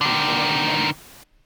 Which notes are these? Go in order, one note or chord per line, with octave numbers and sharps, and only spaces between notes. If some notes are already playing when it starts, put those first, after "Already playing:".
D3 D#3